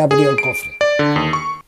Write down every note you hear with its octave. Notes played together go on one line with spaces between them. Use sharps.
G#4
D7
D5
D3
D#2
C#6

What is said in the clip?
abrió el cofre.